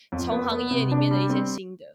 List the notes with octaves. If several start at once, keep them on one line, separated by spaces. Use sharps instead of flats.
F2
B3
B3
C3
D4
G3
C4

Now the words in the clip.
从行业里面的一些心得。